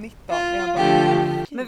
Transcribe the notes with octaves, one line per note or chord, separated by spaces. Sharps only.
F4
D3 F3 A3 G4